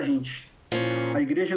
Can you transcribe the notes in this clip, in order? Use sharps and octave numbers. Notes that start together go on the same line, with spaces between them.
A#2 F3 C#4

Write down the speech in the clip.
gente, a igreja